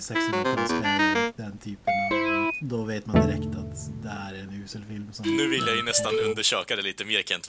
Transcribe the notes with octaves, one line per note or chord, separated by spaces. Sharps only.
E4
F#3
C3
A#2
E2
D4
D#4
A#3
F5 C#7
E4 C5
D#7
E2 G#2 B2 D3 A3
E4
E6
D5
A4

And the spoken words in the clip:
1600-talskläder och den typen av... eh, Då vet man direkt att det här är en usel film som... Nu vill jag ju nästan undersöka det lite mer Kent.